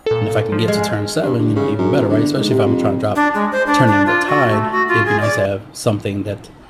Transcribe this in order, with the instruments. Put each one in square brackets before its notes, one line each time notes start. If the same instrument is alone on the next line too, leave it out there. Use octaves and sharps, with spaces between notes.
[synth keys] A#2 A4
F3
[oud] G#3 [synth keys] F6
[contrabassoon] G2
D3
C#3
F#2
E2
D3
G#2
C3
F2
[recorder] D4
G#3
C5
D4
D4
F4
F#4
A3
F#4
F4
G#4
D5